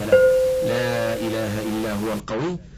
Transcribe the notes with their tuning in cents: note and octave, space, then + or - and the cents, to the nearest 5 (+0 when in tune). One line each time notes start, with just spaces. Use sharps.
C5 -25